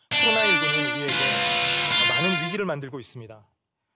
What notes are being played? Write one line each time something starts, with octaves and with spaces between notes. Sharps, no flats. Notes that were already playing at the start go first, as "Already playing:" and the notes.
D4
F4 B4
F4